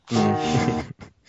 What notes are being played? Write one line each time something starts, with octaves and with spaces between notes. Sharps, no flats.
D#3 F#4
D#2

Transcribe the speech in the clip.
Mm.